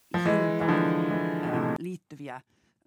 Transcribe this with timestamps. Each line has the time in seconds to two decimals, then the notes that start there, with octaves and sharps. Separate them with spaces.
0.14 F3
0.25 E3 G#3
0.61 E3
0.68 D3 F3
1.11 E3 G#3
1.45 B2
1.53 A2 C3